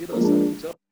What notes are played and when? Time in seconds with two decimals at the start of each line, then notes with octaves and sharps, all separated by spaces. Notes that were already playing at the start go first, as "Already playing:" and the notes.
0.12 A#3
0.16 F3
0.20 G#3
0.25 D4